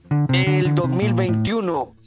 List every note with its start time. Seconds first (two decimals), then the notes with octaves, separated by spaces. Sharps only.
0.11 D3
0.29 C3
0.47 D3
0.65 D3
0.84 C3
1.02 A#2
1.29 A2